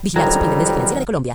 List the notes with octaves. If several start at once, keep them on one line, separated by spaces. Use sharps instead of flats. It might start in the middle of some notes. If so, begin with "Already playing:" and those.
F2 D#3 F#3 G3 A#5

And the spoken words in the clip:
Vigilado Superintendencia Financiera de Colombia.